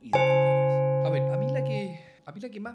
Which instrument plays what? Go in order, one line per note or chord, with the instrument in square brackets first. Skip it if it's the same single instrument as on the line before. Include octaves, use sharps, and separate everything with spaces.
[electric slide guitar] C#3 E4 A5 [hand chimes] C5 G#5